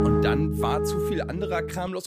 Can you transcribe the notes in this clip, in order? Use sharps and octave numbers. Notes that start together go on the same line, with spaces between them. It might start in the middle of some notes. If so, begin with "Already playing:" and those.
Already playing: D#2 D#3 G#3 D#4 G#4
G#4
A4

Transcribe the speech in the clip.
Und dann war zu viel anderer Kram los.